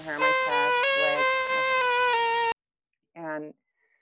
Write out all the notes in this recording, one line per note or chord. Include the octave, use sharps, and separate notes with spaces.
C5
B4
C#5
C5
C5
B4
A#4